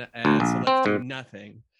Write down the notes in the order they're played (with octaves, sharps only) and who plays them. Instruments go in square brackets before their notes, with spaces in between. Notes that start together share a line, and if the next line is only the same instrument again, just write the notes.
[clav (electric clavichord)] D2
A#1
C4
G#2